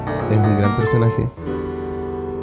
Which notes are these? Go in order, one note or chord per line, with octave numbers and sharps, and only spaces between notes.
D2
A#1
D2
A#3
A4